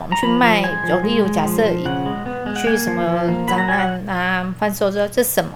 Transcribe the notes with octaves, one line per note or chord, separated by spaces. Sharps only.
A#5
F3 B5
F3
G#3 G#5
F3
G#3
G#3
F3
F3
C#3 F#5
G#3
B3
G#3
F#5
A#3 G#5
F3
F3
A#3
F#3 B5
A#5
F#3 G#5
F#5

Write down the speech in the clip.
我们去卖。就例如假设一去什么展览啊贩售说这什么？